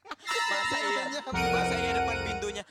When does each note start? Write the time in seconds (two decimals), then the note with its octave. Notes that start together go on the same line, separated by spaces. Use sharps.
0.25 A#5 B5 E6 A6 A#6 C7
1.31 C2 F2 A#4 F#5 D7 D#7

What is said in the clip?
Masa Petir iya, menyambat. masa iya depan pintunya.